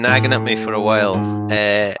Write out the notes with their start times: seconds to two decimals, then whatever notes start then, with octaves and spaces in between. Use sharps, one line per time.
0.08 A2
1.13 G#2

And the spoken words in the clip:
nagging at me for a while, uh,